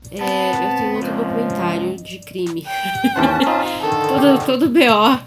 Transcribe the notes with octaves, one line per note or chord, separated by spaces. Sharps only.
B3 C4 A5
C#2 F3
G5
D#2 E3 C#4 C5 A5
C4 D#4 F4
D3 D#3 A4
G4